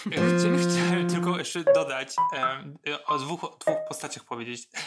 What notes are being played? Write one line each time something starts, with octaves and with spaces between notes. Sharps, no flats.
F3
C#5
B5
E6
C6
D#5